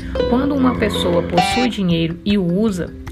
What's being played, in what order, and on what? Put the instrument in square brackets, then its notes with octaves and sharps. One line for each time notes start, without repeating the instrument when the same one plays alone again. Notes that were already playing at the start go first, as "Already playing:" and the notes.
[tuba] E1 [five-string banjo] B4 C5
[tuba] F2
[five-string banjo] B4
[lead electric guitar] G3 G4 [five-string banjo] F#5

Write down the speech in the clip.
Quando uma pessoa possui dinheiro e o usa,